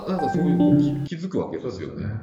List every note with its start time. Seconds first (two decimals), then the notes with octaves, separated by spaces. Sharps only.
0.19 G5
0.34 F3
0.60 D4
0.72 C#3